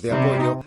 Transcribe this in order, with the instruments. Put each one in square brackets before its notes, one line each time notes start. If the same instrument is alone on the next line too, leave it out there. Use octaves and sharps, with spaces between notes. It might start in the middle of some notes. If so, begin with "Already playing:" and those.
[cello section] C3 [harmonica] D#3 G3
[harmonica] D#4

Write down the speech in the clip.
de apoyo,